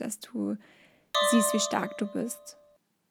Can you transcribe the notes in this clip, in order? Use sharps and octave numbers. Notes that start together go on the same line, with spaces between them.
D5 E5 C6 D6 D#6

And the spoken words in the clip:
dass du siehst, wie stark du bist.